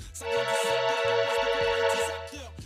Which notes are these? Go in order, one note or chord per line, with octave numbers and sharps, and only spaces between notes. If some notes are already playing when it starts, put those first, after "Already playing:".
A#4 C#5 E5 A5 A#5 F#6